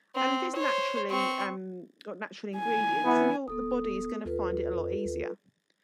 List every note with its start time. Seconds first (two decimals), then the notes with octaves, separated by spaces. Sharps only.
0.15 C4
0.55 C5 C#5
1.10 C4 C#6
2.58 G#5
3.04 E3 B3
3.48 D1 B3 A4 D#6
4.25 D#2 F4 A4 B4
4.75 F2
5.05 D#2